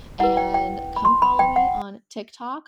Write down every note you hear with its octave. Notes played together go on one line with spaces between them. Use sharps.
E4 B4 F#5
G5
G5
B5
C6
B5
G5
F#5